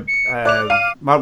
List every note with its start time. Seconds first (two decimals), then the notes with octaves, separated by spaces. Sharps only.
0.08 C#7
0.45 D5 D6 F#6 F7
0.70 F5 F6 D#7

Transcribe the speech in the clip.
uh, uh, Mark